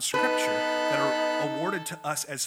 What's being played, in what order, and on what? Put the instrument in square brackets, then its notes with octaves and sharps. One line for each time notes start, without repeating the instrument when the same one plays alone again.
[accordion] B3 B5 F#6 [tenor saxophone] D#4 [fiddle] A4 [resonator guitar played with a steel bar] B4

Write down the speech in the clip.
Scripture that are awarded to us as